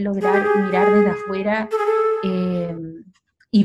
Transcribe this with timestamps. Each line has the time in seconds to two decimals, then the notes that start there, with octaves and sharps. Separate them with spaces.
0.21 G#4
0.32 G4
0.44 G#4
0.71 G#4
1.71 A4
1.78 G#4
1.86 A4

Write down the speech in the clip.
lograr mirar desde afuera y